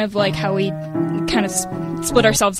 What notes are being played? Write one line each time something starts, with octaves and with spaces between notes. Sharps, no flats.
D#3 D#4
E3 E4
F#3 F#4
E3 E4
C#3 C#4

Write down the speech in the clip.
of like how we kind of s- split ourselves